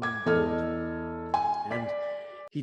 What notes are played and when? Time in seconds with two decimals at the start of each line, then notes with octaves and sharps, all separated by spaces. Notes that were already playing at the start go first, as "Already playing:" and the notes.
0.02 D6 G#6
0.26 E2 A4 D#5 F6
1.34 G#5
1.71 D5 B6